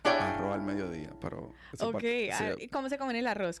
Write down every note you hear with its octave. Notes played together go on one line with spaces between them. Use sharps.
D4 E4 G#4 C#5 F5 G5